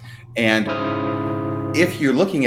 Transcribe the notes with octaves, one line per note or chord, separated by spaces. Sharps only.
G#2 C#3 E4 C5 D#6 F6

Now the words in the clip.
And if you're looking